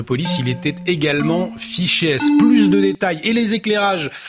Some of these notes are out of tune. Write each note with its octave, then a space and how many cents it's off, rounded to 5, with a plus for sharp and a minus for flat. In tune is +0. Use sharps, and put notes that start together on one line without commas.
F3 +30
A#3 -45
D4 -5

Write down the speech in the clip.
police. Il était également fiché S. Plus de détails et les éclairages